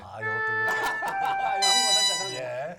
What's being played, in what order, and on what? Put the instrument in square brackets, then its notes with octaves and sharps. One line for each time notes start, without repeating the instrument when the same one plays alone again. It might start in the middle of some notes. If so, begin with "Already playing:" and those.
[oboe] A4
G5
[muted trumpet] B5